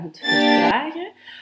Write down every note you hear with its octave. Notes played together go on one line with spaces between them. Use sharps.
A#3 D4 G4 A6